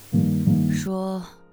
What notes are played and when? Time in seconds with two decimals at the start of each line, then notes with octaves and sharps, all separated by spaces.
0.12 G2 D#3 A#3
0.46 G2 D#3 A#3